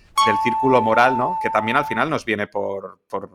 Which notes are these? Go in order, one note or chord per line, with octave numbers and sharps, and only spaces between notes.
A5 C#6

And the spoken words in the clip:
círculo moral, ¿no? Que también al final nos viene por,